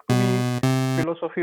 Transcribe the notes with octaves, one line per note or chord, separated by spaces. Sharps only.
B2
C3